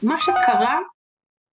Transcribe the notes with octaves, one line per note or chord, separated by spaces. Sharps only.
D#6
G5
F#5